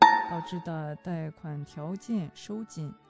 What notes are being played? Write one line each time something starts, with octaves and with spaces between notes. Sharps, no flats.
A5 A#5